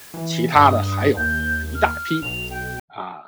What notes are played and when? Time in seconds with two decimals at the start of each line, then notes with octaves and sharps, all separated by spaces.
0.14 E3
0.55 G2 D#6
1.17 D#2 G6
1.75 F6
2.22 B1 F7
2.50 G5